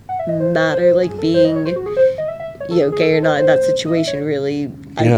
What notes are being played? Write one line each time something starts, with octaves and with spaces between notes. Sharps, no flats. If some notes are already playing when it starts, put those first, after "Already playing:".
F#5
E5
D#5
C5
C5
G#4
A4
C5
D#5
C#5
C5
F#4
G#4
C5
D#5
E5
E5
C#5
A4
G#4
G#4
A4
A4
C5
C5
D#5
E5
C#5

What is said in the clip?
matter, like being, you know, gay or not in that situation. Really, I Yeah.